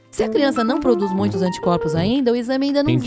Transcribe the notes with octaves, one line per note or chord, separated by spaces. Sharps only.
A3
D#4
E6
D4
F4
A5
G#2
G4
A#5
A#4
A#4
G1